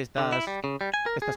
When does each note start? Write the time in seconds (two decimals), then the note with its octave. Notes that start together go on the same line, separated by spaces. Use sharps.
0.18 D3
0.32 E4
0.47 G3
0.64 C#3
0.81 G3
0.94 G#5
1.06 A#4
1.22 G#4